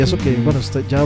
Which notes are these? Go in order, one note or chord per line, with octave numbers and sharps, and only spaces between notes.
F#3
G#2
F#2
A#2